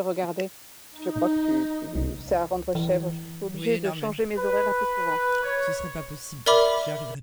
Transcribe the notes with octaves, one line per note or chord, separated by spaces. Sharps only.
D#4
C2
E3
B4
C#5
A#4 D5 E5 B5 D6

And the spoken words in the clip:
regarder, je crois que tu, c'est à rendre chèvre. Je suis obligée de changer mes horaires assez souvent. Ce serait pas possible. J'y arriverai